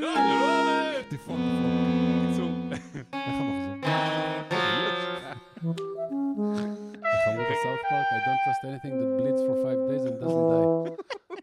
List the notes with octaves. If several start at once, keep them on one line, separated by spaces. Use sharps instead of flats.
C#2 A#4 G#5
F2 B3
C#4
D#3 E3 C4
F3 F#3
E3
G4
E5
C#4
G#3
E5
A#4
G5
C4
E3